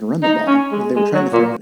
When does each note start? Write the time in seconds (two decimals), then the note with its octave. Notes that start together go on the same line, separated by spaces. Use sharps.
0.23 D#4
0.47 C#4
0.72 G#3
0.96 G#3
1.14 F#3
1.33 A#2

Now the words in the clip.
to run the ball, that they were trying to throw it,